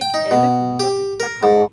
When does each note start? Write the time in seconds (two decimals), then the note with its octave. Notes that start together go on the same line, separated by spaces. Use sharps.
0.01 G5
0.14 D#4
0.31 B2
0.80 G4
1.20 A#4
1.43 G#2